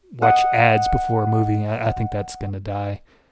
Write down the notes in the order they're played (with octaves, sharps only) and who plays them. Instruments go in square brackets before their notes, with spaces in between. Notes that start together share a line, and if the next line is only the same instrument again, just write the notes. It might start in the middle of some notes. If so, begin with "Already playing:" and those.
[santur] D#5 F#5 D#6